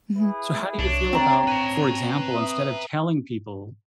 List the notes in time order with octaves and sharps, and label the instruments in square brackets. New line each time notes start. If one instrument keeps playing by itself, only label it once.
[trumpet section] E4 G#4 B4
[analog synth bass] C2 [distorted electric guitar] D4 [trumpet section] C#5
[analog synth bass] C4 [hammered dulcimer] G5 A#5
[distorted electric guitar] B4 A5
[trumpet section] E5 D#6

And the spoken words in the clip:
Mm-hmm. So, how do you feel about, for example, instead of telling people